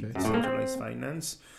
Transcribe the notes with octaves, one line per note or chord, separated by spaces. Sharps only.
F#2
A2
A#3
C4